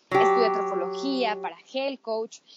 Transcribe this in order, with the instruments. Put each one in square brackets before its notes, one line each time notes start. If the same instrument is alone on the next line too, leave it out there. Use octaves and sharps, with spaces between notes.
[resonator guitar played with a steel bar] F#3 G4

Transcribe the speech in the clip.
estudio trofología para Health Coach,